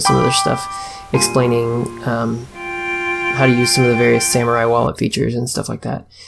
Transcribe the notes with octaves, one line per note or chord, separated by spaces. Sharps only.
G5 B5 D6
A#2 G3 G4 G#5 C6 D#7
F4 G5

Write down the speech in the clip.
Some of their stuff explaining um, how to use some of the various Samurai wallet features and stuff like that